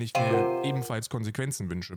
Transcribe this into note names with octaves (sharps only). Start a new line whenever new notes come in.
C3 C5 F5 G5 D#7
F4 A#4 F#5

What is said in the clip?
ich mir ebenfalls Konsequenzen wünsche.